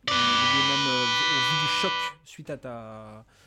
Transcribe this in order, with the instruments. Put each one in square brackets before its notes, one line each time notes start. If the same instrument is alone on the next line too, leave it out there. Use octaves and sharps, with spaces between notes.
[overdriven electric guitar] B4 D5